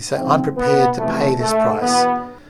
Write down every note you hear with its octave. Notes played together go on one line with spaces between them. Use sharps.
G#2 F3 C4
B3
E2 C3 F3 A3
A3
E2 B2 B3